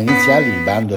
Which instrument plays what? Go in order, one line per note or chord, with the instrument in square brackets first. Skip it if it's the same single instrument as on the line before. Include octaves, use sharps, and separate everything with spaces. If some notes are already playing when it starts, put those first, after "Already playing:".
[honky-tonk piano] B3 B6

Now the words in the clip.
iniziali, il bando